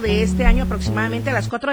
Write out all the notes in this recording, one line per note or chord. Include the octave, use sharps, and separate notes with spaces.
D2 F#3
A2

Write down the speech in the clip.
de este año, aproximadamente a las 4